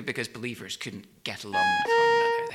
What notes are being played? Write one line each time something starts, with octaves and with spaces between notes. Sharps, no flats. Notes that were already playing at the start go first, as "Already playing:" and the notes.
G#5
A#4